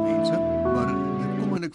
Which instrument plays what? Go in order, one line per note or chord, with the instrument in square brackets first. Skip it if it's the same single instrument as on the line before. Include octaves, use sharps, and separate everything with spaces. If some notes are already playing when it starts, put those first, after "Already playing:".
Already playing: [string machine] E3 A3 D4 [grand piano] E4
[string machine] E2 B2 A3
[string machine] C#3 G3 C#4 [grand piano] F#4
[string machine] C#3 G3 B3 D4